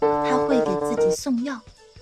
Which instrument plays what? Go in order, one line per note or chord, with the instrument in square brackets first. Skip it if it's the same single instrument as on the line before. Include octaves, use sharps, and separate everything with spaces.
[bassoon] D3 [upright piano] A4
[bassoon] D#3
D3
D3
[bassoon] D#3 [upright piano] A#4